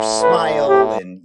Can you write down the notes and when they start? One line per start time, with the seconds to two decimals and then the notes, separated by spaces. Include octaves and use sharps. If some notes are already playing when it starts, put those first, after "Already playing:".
Already playing: A2
0.22 B4
0.68 A2 G4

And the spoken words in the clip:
smile and